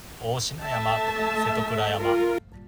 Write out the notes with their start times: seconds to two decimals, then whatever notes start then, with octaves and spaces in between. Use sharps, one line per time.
0.62 A3 E5 A5
1.97 F4 A#4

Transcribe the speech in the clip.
大品山とか瀬戸倉山